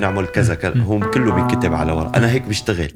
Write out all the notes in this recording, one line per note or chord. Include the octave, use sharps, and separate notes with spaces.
B4
A3
B2